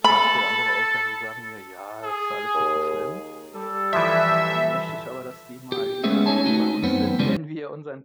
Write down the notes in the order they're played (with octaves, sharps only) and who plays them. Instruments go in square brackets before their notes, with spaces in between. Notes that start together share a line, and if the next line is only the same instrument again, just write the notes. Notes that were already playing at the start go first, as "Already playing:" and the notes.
[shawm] A4 [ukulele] B5
[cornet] G#4
[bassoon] D#2
[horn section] G3 A4
[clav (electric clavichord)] E3 F3 [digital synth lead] E5
[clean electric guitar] G4
G#3 A3 B3 C#4 G#4 E5
C#4 D#4 C#5 G#5 A5
A3 A#3 D#4 F#4
F#2 B3 C4
C#3 E3 G3 G#3 C4 D4